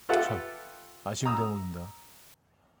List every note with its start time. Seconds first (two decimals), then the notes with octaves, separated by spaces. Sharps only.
0.09 F4 G4 A4 B4 E5 F#5
1.25 A#5 D#6 E6